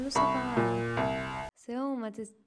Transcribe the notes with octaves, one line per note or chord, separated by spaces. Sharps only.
C2 B5 C#6
A#2
C2